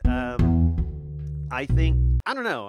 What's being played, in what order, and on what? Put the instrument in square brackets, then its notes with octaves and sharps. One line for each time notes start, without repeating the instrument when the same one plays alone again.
[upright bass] B3
E2
D2
B1